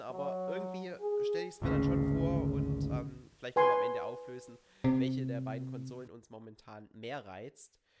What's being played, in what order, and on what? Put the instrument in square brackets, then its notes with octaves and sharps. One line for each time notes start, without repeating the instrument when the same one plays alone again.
[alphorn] F#3
G#4
[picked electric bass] G#1 D2 C#3
[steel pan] B4 G#5 C6
[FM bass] C3